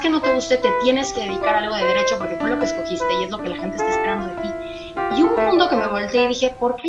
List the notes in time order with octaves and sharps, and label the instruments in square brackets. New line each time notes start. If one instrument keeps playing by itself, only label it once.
[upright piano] E4 [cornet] C5
[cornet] B4
[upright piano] G4
G4
F4
[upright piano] E4 [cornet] D5
[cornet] C5
[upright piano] E4
D4
E4
[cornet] B4
[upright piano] D4
E4
[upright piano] F4 [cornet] A4
[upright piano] G4
E5
F4
E4
[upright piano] F4 [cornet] G4
[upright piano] G4
A4
[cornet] A3 [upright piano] E5
[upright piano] D5
[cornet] A3 [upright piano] C5
[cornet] B3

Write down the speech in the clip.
que no te guste, te tienes que dedicar a algo de derecho porque fue lo que escogiste y es lo que la gente está esperando de ti. Y hubo un punto que me volteé y dije, ¿por qué